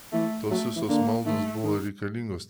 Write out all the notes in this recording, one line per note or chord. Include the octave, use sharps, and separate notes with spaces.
E3 A3
F#3 A3
E3
D3 A#3
D#3 A3
D#3